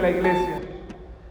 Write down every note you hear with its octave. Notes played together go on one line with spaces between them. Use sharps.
A5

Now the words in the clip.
la iglesia.